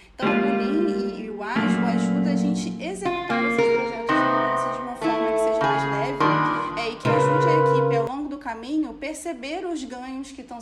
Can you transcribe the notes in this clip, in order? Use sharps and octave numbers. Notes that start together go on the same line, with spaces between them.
G3 G#3 A#3 F4
F#2 A#2 A3 A#3
F4
A#3
A#4
C3 B3 C4 D#4
A3 E4
C#3 G#4
G2 A#2 D#3 D4
C#3 F4 A#4 B4